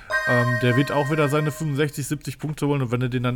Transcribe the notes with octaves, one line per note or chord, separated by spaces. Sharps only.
D#5 C6 G6 A#6